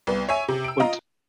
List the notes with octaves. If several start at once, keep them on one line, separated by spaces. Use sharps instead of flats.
C2 B3
C#5 E5 G#5
C3
E6 D7
F4 D#5 A#5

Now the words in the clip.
Und